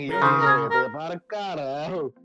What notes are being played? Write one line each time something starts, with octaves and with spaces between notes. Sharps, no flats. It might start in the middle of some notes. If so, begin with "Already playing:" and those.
A#4
C#3 C5
A#4
G#4
A#4